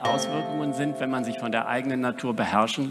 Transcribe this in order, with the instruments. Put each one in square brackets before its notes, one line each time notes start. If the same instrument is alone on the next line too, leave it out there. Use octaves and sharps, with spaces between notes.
[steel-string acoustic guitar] C3 A3 [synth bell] F5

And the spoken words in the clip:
Auswirkungen sind, wenn man sich von der eigenen Natur beherrschen